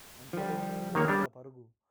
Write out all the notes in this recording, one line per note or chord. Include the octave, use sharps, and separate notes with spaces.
F3 G3
D#3 A#3 C#5
G3 D4